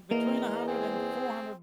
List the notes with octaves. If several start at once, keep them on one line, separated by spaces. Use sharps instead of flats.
E2 A#3 A#4 D#5
C4 G#4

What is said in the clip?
between 100 and 400